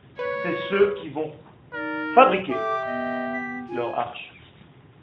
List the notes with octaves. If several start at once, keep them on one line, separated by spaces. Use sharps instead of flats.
B4 C#5
D#4 A#4 D5
G#4 D5
G4 A4 E5 D6
B3 D#5
B6
F4 G#5